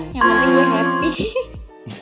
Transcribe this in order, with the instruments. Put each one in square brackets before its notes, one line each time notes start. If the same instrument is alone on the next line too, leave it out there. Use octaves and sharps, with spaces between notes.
[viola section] F3 C4 C#4 [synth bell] C6 C#6 G#6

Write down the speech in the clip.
Yang penting gue happy.